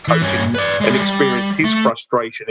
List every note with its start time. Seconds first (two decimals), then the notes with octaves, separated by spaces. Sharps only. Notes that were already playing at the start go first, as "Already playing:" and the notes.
0.08 E3
0.22 G2 C#4
0.55 B4 D5
0.81 G#3 G4
1.02 G3
1.64 A3